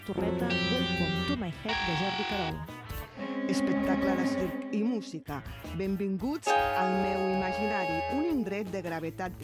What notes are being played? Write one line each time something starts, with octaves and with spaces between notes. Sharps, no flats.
F2 F3 F#3
G4
F#4 G5 A#5 G#6
G#3 C4 C#4
D#4 F4 G#4 C#5 G5 G#5 D#6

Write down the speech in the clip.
Torreta Welcome to my Head de Jordi Carol. Espectacle de circ i música. Benvinguts al meu imaginari, un indret de gravetat